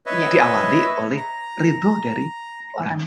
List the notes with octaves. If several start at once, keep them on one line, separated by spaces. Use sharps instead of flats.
B4 C#5 D#5 E5
A#5